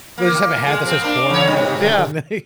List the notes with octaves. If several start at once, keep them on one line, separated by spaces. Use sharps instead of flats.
A#3
A#2 G#3
F3 C4
A#3 D4
E2 C#5
G2 C3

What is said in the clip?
They'll just have a hat that says whore on it or Yeah. something.